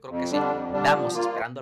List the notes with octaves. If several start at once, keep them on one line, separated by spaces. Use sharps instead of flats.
F2
D3 G3 D4
F2
D3 G3 D4
F3
A#3 F4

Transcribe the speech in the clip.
creo que si damos esperando